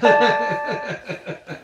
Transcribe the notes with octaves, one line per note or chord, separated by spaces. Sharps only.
D5 A5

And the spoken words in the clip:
shit.